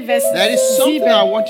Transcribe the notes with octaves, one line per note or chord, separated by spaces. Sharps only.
C#5
E5
D#5
C5
E5